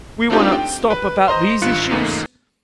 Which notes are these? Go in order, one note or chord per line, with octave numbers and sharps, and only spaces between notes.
A3 C4 D4 D#4 F4 G4
G5
B4
C5 D#5 A#5 C6
G#1 G2 F4 F#6 C#7
E2 G#2 C#3 A3 A#3 D#4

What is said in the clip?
We want to stop about these issues.